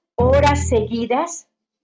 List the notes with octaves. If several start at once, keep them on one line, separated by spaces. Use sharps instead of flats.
E2 B2 G3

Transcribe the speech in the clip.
horas seguidas?